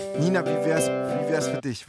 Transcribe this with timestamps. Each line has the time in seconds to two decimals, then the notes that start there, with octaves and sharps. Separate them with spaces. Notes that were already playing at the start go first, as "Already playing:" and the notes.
Already playing: G3
0.14 C3
0.46 G3 B3
0.77 C3 C5
1.09 G3 B3
1.41 C3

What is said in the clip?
Nina, wie wär's, wie wär's für dich?